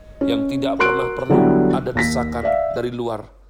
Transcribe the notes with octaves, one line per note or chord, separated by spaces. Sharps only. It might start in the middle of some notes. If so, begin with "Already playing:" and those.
C#4
F#4 A#4 C6 F#6 D7
D3 F#3 G3 B3 E4
D#2 A#6 B6
D5 E5 F5